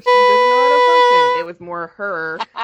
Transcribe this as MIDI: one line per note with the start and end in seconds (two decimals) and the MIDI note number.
0.07 1.42 71